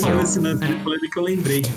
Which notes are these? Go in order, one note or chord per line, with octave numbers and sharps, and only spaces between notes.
C3 G3 A#3 D#4
D#3
C#3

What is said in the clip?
falou desse lance de polêmica, eu lembrei.